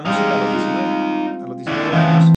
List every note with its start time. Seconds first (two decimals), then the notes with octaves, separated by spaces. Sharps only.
0.05 G3 G#3 C4 D#4 F5
0.53 F4
1.67 D#2 D3 E4
1.92 C#3 E3 A3 B3 C4